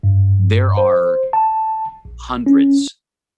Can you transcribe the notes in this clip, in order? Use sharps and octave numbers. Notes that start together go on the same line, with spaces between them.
G2
C5
A5
A#1
C#4